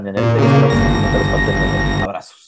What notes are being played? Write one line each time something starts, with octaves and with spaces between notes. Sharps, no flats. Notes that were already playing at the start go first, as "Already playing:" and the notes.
A#2
C#3 A#3
G1 A#6